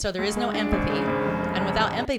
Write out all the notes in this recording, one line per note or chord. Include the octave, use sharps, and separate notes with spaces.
C#2
G#3
D4
G#1
C#3
G#1
F1
C#3
F#3
A1